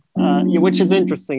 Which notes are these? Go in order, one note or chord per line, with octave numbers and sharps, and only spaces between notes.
F#3 A#3 C#4 D4 F4